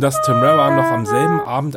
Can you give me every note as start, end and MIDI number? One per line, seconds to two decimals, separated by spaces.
0.14 0.68 75
0.68 0.96 64
1.05 1.42 68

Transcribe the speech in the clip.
dass Tamara noch am selben Abend